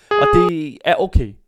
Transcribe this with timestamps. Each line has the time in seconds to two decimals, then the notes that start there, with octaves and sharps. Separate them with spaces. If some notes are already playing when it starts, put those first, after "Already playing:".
0.11 G#4